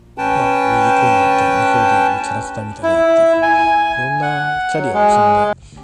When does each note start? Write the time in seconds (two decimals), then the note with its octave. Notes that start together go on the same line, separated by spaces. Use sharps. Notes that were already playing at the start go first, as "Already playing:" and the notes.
0.18 C#4 B4 G5 A5
2.83 E4
3.42 G#5
4.22 F#5
4.77 F#3
4.94 G#3